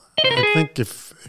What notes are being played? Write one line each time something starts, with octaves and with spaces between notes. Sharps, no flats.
D#5
C5
A#4
B4
G#4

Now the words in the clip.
I think if